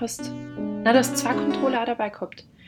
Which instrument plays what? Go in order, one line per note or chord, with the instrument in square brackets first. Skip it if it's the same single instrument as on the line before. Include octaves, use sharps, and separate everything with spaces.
[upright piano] B2 [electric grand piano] D4
[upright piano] G#3 D4 G#4
[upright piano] B2 [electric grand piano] C#4
[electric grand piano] D4
C#4
[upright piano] G#3 D4 G#4 [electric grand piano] E4
[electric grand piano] F#4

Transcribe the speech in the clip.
Hast. Na, du hast zwei Controller auch dabei gehabt.